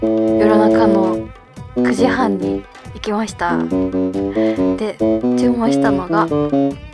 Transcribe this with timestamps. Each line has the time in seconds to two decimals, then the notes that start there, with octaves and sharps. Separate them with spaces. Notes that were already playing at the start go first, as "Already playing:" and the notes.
0.02 A2
1.76 B2
1.97 F#2
2.19 G2
2.41 G2
3.49 E2
3.71 F#2
3.93 F#2
4.14 G2
4.35 A2
4.57 F#2
5.00 A2
5.23 B2
5.66 C#3
6.09 E3
6.31 D3
6.52 C#3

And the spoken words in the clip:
夜中の 9時半に 行きました。で注文したのが